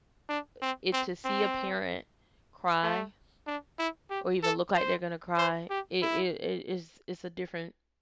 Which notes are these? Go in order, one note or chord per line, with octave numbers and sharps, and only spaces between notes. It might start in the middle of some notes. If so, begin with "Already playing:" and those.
D4
C4
C4
C4
A3
D4
E4
G4
A4
C5
C5
G4
E4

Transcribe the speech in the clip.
it to see a parent cry or even look like they're gonna cry, it, it, it is it's a different